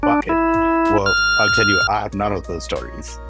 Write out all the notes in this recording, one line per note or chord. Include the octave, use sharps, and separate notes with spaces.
D4
E4
F6